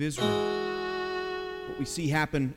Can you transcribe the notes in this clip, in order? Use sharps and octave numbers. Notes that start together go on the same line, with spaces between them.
E3 G#3 F#4